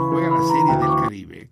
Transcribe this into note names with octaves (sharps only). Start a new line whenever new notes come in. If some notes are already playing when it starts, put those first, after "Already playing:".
Already playing: C#3 E3 B5 C#6
E3
B5
E3
A#5
A#5
D2 G5
D6
C#6